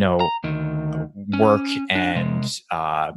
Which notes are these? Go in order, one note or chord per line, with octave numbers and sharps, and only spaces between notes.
A#5
D2 D#3
C#4
D4
C3 G#3